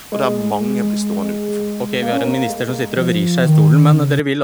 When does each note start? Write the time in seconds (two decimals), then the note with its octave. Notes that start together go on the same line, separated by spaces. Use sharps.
0.12 G#3
2.02 A#3
2.12 C#4
2.23 A#3
2.50 G#3
2.69 A#3
2.83 G#3
2.96 F3
3.44 D#3
3.92 C#3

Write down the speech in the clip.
og der mange blir stående utenfor. Ok, Vi har en minister som sitter og vrir seg i stolen, men dere vil